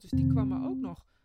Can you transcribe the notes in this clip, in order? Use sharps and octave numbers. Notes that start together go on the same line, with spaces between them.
F2 C3 D#3 C4